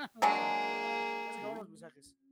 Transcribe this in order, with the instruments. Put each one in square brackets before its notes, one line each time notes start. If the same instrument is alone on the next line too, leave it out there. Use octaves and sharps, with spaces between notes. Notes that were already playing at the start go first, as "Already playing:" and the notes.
[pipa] F#3 G#3 D4 [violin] A#3 G#4